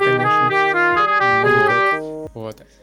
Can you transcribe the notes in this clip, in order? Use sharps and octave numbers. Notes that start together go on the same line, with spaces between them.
D#3 G4
G4
G#4
D#3 G4
F4
G3 G#4
G#4
G4
G3 G#4
G4
D#3